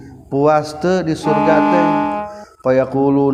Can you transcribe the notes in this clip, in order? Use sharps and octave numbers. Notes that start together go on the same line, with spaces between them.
G#3 D4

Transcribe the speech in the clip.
puas teu di surga teh. Payakulu